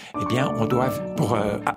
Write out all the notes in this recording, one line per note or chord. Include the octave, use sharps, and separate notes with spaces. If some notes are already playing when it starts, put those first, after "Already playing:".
D4 D6
C#6
A3
D5 D6
D2
D3
E6
B1 D5 D6
F#3
B1
A2
D4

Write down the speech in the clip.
eh bien, on doit, pour euh,